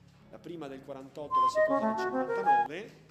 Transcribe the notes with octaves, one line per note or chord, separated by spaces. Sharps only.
C6
D#5
C#4
A3
F#4
C4
A#4
G#5